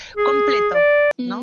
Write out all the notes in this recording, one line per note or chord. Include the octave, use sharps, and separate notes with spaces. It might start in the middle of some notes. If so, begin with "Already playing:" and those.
G#4
D5